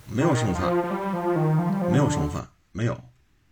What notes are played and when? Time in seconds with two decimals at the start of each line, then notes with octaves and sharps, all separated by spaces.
0.21 D#3
0.55 F3
0.84 F3
0.91 G3
1.13 F3
1.36 D#3
1.59 F3
1.69 G3
1.82 F3
1.94 D3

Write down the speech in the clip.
没有剩菜，没有剩饭，没有，